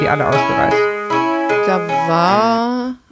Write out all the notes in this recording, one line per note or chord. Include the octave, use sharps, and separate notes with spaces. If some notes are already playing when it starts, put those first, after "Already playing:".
Already playing: G#3
C#4 E4
G#3
C#4 E4
G#3
C#4 E4
A#2